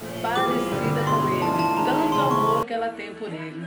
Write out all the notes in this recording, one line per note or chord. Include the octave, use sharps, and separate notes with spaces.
A#2 F3 A3
E3 G3 C4 F4 G#4 D6
G2 D3 G3
B2 G#3 C#4 E4 C6
E3 A3 D4 F4 A5
A5
D#3 G#3 C#4 F4 A#5
C#3 E3 G#3 C4 C6
C#6